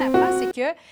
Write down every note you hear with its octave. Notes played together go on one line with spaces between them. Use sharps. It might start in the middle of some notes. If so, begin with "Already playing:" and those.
Already playing: C4
F#4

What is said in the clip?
apprend, c'est qu'il